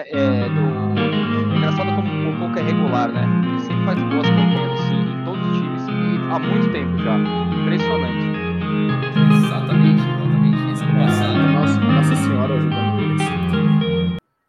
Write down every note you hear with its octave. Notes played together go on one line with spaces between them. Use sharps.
G#2 C#4
D#3 G3
G#2
D#3 G3 A#3
G#3
G#2 A#3
D#3
G3
G#2 G4
D#3 G3
A#2
F3 G#3
A#2 C#4
F3 G#3
A#2 C4
F3 G#3
A#2 C4
C#4
F3 G#3 A#4
G#4
C3 A#4
F3 G#3
C3
F3 G#3
C3
F3 G#3
C3
F3 G#3 A#3
F2
D#3 G#3
F2 G#4
D#3 G#3
F2 A#4
D#3 G#3
F2 G#4
D#3 G#3
C3 G#4
G#4
D#3 G#3 A#4
G#4
C3 G4
D#3 G#3 F4
D#4
C3 F4
D#3 G#3
C3 D#4
D#3 G#3
G#2 F4
D#4
D#3 G3 C#4
D#4
G#2 C#4
A#3
D#3 G3 C4
C4
G#2 C#4
D#3 G3
G#2 G4
D#3 G3
G4
F2 G#4
D#3 G#3 A#4
F2 A#4